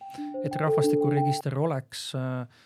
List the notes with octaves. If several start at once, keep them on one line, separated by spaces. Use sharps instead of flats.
G5
D4
C5
G5
A4
D4
G5
G5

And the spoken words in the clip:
et rahvastikuregister oleks